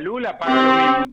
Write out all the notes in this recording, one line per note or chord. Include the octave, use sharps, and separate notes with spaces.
C4 G4